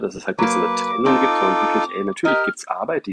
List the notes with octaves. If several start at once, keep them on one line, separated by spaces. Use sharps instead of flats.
F#3 A#3 B4 D6
C4 D#4 F4 A4
G4 A#4 D#5 F6